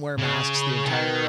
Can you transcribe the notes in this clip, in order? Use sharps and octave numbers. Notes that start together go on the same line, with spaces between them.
C#3
D#3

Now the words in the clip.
wear masks the entire